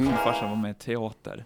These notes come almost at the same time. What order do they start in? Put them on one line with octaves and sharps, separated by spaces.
E3 C#3 G#3 A#3